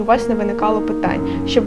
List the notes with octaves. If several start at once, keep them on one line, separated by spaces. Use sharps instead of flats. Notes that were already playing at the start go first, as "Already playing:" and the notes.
Already playing: A#3
A#3
D#4
F#2